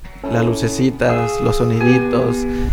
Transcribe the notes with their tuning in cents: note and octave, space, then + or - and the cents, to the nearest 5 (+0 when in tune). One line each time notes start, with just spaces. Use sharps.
C#4 +0 E4 -20 A4 +0
G#4 +0 F5 +0 E6 +0
B3 -15 G4 +15 G#5 +20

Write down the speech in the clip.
las lucecitas los soniditos